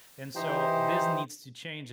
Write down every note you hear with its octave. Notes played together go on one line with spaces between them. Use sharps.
E3 D#4 G4 C5